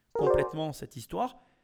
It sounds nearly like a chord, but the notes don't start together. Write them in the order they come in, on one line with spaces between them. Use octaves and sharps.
A#4 G#4 F#4 C5 D5